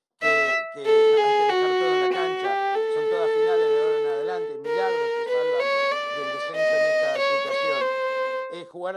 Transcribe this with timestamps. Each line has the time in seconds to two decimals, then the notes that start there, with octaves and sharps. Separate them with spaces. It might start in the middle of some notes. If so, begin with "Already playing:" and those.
0.23 E5
0.85 A4
1.17 G#4
1.49 F#4
2.13 F#4
2.44 G4
2.75 A4
4.65 A#4
5.28 B4
5.60 C#5
5.91 D5
6.55 D#5
7.18 C#5
7.50 C#5
7.81 C5